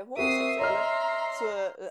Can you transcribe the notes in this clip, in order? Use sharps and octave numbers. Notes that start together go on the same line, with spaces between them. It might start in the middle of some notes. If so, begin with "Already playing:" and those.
C4 F#4 A#4 E5 D#6 C7
C#5 D#5 A#5 C6 F6